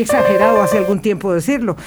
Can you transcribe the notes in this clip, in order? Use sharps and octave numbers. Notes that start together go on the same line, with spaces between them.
D5
C5
D5
C5
D5
D5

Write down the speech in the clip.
exagerado hace algún tiempo decirlo.